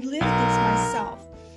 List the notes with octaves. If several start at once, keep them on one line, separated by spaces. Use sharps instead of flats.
B1 A#4